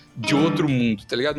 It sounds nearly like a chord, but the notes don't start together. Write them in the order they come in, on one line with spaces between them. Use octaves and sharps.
D#4 G3 E3 D3